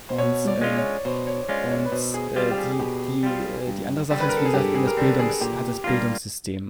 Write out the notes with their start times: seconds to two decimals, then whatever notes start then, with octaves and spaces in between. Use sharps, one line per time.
0.09 C5
0.18 B2 C#5
0.47 D5
0.61 G#3 C#4 F4
0.76 C#5
1.05 B2 C5
1.27 C#5
1.49 G#3 C#4 F4 D5
1.71 C#5
1.85 B4
1.92 B2 C5
2.14 G#4
2.36 G3 C4 F4 G4
2.51 G4
2.58 G#4
2.71 G#4
2.79 B2 G4
3.23 G3 C4 F4
3.67 G2
4.11 D3 G3 C4
4.20 B4
4.29 A#4
4.37 A4
4.45 G#4
4.54 G2 G4
4.75 G#4
4.87 A#4
4.97 D3 G3 C4 A4
5.19 G#4
5.41 A#2 G4
5.84 G3 A#3 D4 F4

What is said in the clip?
Und mhm. Ähm, und äh, die, die, äh, die andere Sache ist, wie gesagt, eben das Bildungs, hat das Bildungssystem.